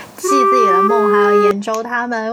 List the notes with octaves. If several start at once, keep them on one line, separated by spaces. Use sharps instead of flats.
F#4
G4
G#4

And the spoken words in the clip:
记自己的梦，还有研究它们。